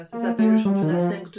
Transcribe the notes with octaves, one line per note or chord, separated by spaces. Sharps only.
A#3
A3
G3
D#3
F3